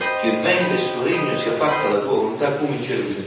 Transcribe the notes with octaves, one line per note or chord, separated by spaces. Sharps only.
C5 D#5 G5 B5
C5 D#5 G5 B5
C5 D#5 G5 B5
C5 D#5 G5 B5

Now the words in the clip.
che venga il suo regno, sia fatta la tua volontà come in cielo.